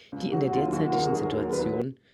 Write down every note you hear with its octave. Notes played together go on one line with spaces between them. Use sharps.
C#2
F#3 F#4
D#2 F4
F4
D#2 F#4
D#3 A#4
G#4
F#4
F#3 G#4
A#4
D#2
F#3 B4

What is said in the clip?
die in der derzeitigen Situation,